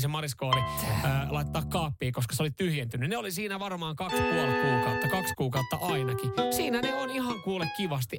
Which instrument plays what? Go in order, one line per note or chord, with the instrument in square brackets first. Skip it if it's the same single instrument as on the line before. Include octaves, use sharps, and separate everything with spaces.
[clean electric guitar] D2 E5 C6
[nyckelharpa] B3 G#4 [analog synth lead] A5
[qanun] B5
G4
B3
C5
C#6
G#5